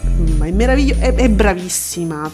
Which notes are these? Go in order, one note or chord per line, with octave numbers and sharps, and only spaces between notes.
F1
A1